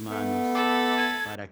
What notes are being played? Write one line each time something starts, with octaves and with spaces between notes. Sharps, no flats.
A3 B3
A4 B5 D6
G#6